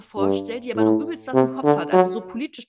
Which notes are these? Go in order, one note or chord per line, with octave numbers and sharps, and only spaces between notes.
G2
A2
C3
D3
F#3